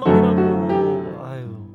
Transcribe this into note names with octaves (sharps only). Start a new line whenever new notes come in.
F#2 D3 A3 C4 F#4 A4
F#4
G4